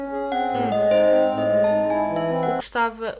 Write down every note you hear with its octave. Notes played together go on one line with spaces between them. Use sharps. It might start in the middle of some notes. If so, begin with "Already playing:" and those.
Already playing: C#4
G#4
C4 F#5
A2
G#3 D#5
D#4 C5
C4
A2
D#5
G#3
A5
D#4
E4 G#5
E3
E5
C4
F#5